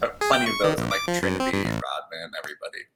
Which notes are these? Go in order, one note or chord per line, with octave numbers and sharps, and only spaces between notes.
G#4
G5
C#6
D#3
A#1
D6
F3
F#2
C4
G2
A1